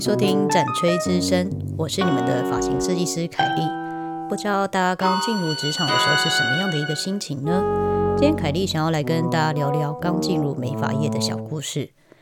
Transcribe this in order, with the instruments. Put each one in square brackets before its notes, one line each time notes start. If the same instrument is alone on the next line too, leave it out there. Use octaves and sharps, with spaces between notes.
[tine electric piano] B2
D3
A5
D#6
D#5
F#2
G1
[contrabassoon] F#2 [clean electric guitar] F#4
[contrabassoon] E3 [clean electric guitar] G5
[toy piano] G4 A#5 D#6 [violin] F#6
[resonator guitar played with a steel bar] E3 F#3 G#3 [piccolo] F#5
[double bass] F#1 [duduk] G#4
[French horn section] B2
B3
D#2
A2